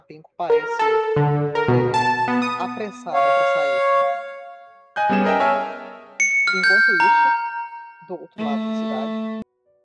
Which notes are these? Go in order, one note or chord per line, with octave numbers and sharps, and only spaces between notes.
A#4
A4
D3
A#4
B2
A5
B3
D#6
C#5 F5
D#5 G#5 F#6 G6
G3 B3 C#4 G#4 E7
G#4 A#4 D#5 E5 G5
C#5 E5 G#5 A5 E6 F6
C#7
F6
G6
A#5
A3